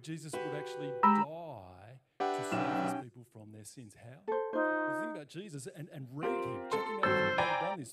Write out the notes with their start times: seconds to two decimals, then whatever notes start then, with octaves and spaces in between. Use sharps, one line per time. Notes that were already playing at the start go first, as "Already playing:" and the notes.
0.33 F#4 G4 B4
1.03 G#3 G4 A#5 B5 E6
2.20 D4 G4 B4 E5 F#5
2.52 B1 C#4 G5 E7
4.28 A4 C5
4.53 D#4 F4 C5
6.23 C4 F4 G4 A#4
6.72 A4 C6
7.03 G#1 G2 F#3 A4 C5 C#5 E6
7.38 D5 G5 G#5 A#5 B5